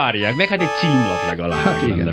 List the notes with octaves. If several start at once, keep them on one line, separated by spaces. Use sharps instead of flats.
B5
A4 D5 G#5 D#6
A3 G4 C#6 G6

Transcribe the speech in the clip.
várják, meg hát egy címlap legalább. Hát igen,